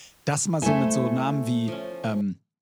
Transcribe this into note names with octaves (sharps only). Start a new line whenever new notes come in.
A3 E4 A4 C5 G#5
F3 C#4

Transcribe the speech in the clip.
das mal so mit so Namen wie, ähm,